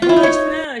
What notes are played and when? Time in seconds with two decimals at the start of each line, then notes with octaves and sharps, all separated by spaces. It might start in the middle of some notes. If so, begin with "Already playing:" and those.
0.02 F4
0.09 E4
0.16 D#4
0.23 C#5